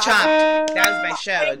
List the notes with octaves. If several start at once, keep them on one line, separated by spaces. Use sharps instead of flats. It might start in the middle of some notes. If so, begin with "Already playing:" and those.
D#4
F5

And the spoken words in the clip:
Chopped. That was my show.